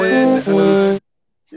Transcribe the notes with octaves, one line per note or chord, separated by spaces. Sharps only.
C4
G3